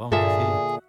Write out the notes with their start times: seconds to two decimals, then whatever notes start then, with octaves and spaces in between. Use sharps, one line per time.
0.12 G2 A#2 D3 G#4 E5